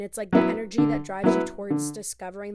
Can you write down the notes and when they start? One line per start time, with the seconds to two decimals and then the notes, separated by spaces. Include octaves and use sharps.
0.33 F#3 B3 E4 B4
0.78 D3
1.24 F#3 B3 E4 B4
1.70 D3